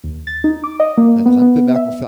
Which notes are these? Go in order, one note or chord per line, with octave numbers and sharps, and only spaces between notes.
D#2
A6
D#4
D6
D#5
A#3
B3
B3
E5